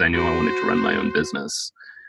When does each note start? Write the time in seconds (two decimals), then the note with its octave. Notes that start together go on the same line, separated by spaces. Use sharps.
0.13 F#4 C5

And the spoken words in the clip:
I knew I wanted to run my own business.